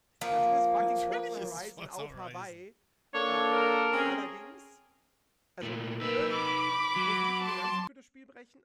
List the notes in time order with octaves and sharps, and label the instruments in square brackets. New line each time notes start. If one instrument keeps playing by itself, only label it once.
[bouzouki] F3 A#3
[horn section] A#3 D4 A4 [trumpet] C#5
[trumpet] A#4
[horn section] C4 C#4 G#4
[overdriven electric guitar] A#2 A3
[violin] A#3 [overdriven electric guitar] D#4 B4 [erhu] E6
[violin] B5 [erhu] D6
[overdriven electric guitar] F#3
[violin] A5 C6